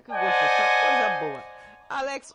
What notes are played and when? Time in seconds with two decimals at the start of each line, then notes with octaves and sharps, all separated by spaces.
0.11 C5 D5 D#5 F#5 G#5 A5